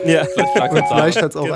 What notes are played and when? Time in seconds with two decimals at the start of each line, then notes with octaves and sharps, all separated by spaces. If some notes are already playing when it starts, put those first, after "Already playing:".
Already playing: F#4 C#5
0.40 G#5
0.60 F#5
0.81 G#5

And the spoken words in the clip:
Ja. Vielleicht vielleicht hat es auch Genau.